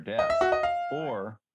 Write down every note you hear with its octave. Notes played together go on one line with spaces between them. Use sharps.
D#5
E5
F#4
D#5
F5